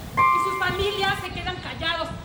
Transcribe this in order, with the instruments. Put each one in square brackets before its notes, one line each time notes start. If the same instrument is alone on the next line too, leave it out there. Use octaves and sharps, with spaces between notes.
[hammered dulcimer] C6 D6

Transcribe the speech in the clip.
Y sus familias se quedan callados